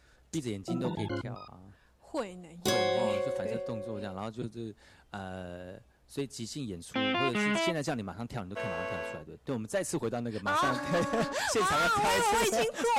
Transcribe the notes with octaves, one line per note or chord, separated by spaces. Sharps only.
F3 F#3 E4
D#3 F3 G3 B4 A5 A#5
G#2 E3 G#5 A5
G#2 C#4 F4 C5 C6 F#6
B2
D#6
F#4 C5 C#5
C4
F4
G#3
E4
F2 A3 B4 C#5
C#4 D4 C#5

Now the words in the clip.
闭着眼睛都可以跳啊。会呢，有呢，就反射动作这样， 然后就是呃。所以即兴演出，或者是现在叫你马上跳，你都可以马上跳出来，对对？我们再次回到那个马上跳现场要跳我已经做